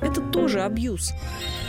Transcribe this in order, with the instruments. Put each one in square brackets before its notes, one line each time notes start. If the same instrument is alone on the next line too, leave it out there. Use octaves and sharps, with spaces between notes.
[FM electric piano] B2 [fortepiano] C#4
[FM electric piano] B2
[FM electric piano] G#3 [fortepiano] C4
[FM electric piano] B2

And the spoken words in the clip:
Это тоже абьюз.